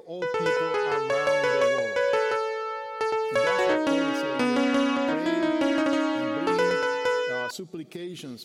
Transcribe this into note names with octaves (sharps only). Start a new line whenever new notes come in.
B4
A4
B4
B4
G#4
A4
C#5
C#5
B4
C#5
C#5
B4
A4
A4
A4
A4
C#5
B4
F#4
D#4
C#4
B3
C#4
C#4
C#4
D#4
E4
D#4
C#4
D#4
C#4
D#4
A4
B4
B4
B4
B4